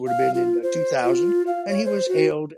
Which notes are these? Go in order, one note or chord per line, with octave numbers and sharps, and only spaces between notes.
F5
F4
C5
F4
F5
C#5
C5
F#4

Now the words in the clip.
would have been in uh, 2000, and he was hailed